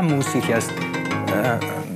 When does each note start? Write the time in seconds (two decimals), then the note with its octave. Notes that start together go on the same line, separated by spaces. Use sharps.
0.09 G#2 F5
0.21 F4
0.26 D#3 F#4
0.42 F2 A#4
0.56 C3 C#5
0.69 C5
0.77 F2 A#4
0.93 D#3 C5
1.05 C5
1.11 G#2 C#5
1.27 D#3 C#5
1.44 D#3 F5
1.61 D#3 F#5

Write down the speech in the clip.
muss ich erst äh,